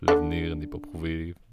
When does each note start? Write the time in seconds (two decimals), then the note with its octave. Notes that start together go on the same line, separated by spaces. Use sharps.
0.08 D3